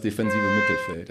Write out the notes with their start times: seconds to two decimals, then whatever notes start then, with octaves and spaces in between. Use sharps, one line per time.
0.25 C5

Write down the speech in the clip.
defensive Mittelfeld.